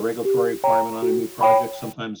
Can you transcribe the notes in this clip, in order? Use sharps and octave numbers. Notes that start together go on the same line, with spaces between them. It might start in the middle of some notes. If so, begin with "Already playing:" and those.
G4
C#5 G5 A#5
F#4
C#5 G5 B5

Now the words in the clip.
regulatory requirement on a new project. Sometimes